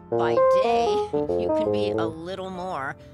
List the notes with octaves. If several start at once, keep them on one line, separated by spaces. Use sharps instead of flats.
A#2
C5
A#3
G#4
D3
F2
D#4
G#2
A2